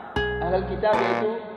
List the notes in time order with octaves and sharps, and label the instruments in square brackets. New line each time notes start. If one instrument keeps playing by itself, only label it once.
[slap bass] B1 [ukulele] G#4
[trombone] A#2 [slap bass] A#3 [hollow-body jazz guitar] B4 D5 A5